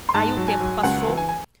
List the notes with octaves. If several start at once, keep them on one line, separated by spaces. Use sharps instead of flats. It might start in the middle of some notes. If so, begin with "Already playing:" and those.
C6
G#2 A5
F#3
G#5
F#3
C#2 F#5
E3
G#5
G#5